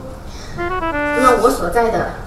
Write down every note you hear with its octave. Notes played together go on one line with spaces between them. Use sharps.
F4
F#4
E4
D4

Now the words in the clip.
那我所在的